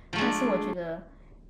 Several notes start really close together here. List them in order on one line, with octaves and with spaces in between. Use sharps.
F3 A3 G#3 D4